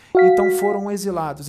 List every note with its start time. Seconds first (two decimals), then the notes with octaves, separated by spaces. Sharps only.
0.15 F#4 F5 B6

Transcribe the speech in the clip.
Então foram exilados.